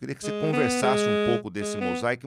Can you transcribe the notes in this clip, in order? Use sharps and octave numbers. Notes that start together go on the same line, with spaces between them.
G#3
B3
G#3
G#3
B3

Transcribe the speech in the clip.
queria que você conversasse um pouco desse mosaico